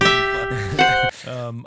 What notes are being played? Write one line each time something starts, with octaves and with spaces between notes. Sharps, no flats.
G4 E5
C5 F#5